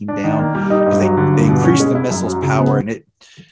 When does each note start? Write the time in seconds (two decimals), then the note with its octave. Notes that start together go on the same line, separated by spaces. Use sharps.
0.08 D4
0.24 D#3
0.39 A#3
0.55 G3
0.70 D#4
0.86 G2
1.02 F#3
1.17 D3
1.33 G2
1.49 B2
1.64 C#4
1.80 G#3
1.95 E4
2.11 F#2
2.26 F#3
2.42 C#3
2.58 B3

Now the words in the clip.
him down because they, they increase the missile's power. And it,